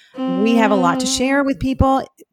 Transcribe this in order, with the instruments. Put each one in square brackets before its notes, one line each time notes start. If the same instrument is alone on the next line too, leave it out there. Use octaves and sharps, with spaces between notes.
[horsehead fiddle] C4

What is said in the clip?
We have a lot to share with people.